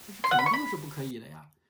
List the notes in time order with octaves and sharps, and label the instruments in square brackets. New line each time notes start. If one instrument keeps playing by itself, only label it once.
[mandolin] C6
F#5
B5
C#6
B5